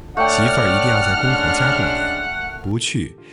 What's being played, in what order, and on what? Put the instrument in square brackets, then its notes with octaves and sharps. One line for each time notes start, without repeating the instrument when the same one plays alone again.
[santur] A3 G5 [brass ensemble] D4 C#5 D5 [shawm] F#5 [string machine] F6
[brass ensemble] G#3 C#4 D4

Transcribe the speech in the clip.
媳妇儿一定要在公婆家过年，不去